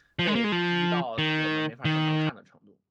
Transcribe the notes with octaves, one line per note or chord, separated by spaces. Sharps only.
F3
G#3
A#3
G#3
F3
D#3
D#3